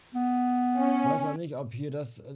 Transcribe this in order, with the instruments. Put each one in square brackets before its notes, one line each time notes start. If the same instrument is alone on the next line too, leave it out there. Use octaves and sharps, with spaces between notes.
[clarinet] B3
[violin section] C#4